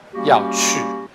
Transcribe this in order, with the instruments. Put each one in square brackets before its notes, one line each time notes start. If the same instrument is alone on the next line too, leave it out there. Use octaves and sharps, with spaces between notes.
[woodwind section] G3 A#3 C#4 F#4 G4